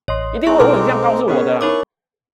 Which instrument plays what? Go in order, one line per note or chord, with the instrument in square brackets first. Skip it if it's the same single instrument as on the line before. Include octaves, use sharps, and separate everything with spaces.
[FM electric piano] A1 D#5 C6 [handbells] C#5
[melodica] G#3 C4 D#4 [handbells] E4 G#4 C#6 [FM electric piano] G#5
[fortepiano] B1 [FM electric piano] A4 C5 D6 [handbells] F6
[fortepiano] B3 C#4 G#4 [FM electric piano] A#4 [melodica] C#5
[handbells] D#4 C#5 D6 [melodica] E4 C#6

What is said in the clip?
一定会有会员这样告诉我的啦。